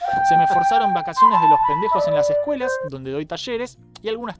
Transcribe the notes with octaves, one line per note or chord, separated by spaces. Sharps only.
F5
G5
C6
B5
A5
B5
E5
D5
C5